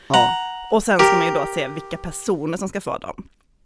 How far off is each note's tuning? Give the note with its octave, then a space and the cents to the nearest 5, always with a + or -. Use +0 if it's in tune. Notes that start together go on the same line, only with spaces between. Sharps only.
F#5 +0 A#5 +0
G4 +0 A#4 +0